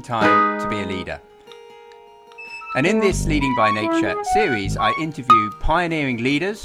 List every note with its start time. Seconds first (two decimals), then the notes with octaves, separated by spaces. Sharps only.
0.21 G#3 D#4 G#4 B4
2.38 E7
2.61 E6
2.86 A3
3.11 G1
3.41 B5
3.58 C#6
3.81 E4
4.06 G#4
4.26 F#5
4.64 G#1
4.78 C#6
5.30 D#6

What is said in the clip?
time to be a leader. And in this Leading by Nature series, I interview pioneering leaders